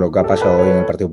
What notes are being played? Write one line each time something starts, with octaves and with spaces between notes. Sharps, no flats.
G4
A4
B4
C#5